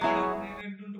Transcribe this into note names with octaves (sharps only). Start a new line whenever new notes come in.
F#3 B3 E4 G#4 C#5